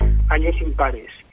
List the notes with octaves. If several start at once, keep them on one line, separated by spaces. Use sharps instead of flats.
G#1